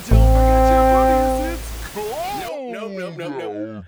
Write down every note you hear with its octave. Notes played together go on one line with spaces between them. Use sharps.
A1 C4